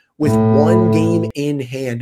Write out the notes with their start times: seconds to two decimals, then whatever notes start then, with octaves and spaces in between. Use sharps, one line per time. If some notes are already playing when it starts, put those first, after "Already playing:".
0.24 A2